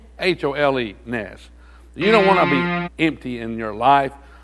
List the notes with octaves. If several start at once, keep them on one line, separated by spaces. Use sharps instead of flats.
F3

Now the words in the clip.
H O L E ness. You don't want to be empty in your life.